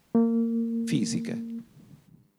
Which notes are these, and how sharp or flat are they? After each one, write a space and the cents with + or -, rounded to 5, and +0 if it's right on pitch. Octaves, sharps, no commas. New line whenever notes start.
A#3 -25